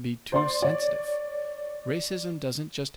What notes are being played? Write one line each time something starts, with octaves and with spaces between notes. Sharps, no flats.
C5 D5 C6
C#5 D5